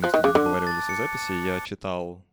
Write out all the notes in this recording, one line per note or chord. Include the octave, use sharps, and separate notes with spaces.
F3 F#6
D#3
C#3 D6
D3
A5
A6
C#7